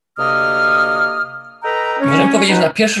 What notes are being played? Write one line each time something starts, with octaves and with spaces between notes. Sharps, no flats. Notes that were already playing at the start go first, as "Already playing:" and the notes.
D2 C3 A#3 D#5 D#6 F6
A4 B4 D#5 G5 A#5
C#4
D#4 B4